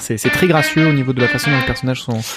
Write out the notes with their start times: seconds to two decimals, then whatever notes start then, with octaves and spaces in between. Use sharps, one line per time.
0.25 D4
0.57 D#4
0.78 D#4
1.20 D4
1.44 A#3
1.52 C4